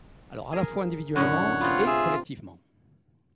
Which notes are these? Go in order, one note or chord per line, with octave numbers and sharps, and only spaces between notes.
G#4 A#4
F#2 A2 D3 C#5 F#5
C3 B3 F4
G#4 E5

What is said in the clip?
alors à la fois individuellement et collectivement.